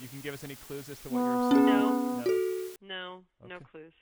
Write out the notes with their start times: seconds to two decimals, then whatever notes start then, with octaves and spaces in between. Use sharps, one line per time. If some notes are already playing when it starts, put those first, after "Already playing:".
1.10 B3
1.51 C#4 G#4
2.26 F#4 A4